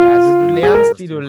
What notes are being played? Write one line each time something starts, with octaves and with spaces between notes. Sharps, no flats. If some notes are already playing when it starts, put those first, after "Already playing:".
Already playing: F4
G#4
A#4